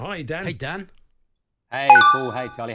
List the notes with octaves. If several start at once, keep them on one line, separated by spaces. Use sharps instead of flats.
G#5
F#6
D6